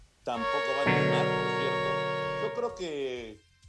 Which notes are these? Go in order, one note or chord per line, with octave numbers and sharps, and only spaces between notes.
A#4 C#5
B2 D3 F#3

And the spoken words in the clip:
Tampoco va a Neymar, por cierto. Yo creo que